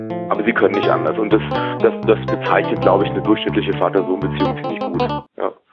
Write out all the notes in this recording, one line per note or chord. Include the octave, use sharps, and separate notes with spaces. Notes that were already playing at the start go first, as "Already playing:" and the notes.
Already playing: A2
F3
G#3
A2
G#4
C3 F4
F3
D2
C4
B2 D4
G#3
C2
C3 C5
B4
E3
D4
C2
C4
D3
A3
D2
D3
A3
D2
D4
D3 C4
C4
G#3
C4
D2
B3
D4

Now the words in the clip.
aber sie können nicht anders. Und das, das, das bezeichnet, glaube ich, eine durchschnittliche Vater-Sohn-Beziehung ziemlich gut. Ja.